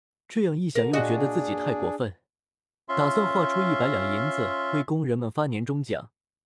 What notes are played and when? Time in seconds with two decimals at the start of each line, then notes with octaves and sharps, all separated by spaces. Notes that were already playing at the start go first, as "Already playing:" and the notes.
0.75 D3 A#4
0.93 A#2 D4 F#4 G#4 D#5
2.89 C#4 F4 E5 C6